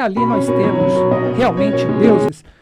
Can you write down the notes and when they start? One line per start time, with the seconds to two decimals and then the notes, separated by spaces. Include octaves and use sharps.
0.16 B2 B5
0.33 C#4
0.48 B2
0.63 F#3 C#5
0.80 F#3
0.96 B2
1.11 B2 D#5
1.26 B2
1.42 B2
1.57 C#4 C#5
1.73 B2
1.88 G#3
2.04 G#3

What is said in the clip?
ali nós temos realmente deuses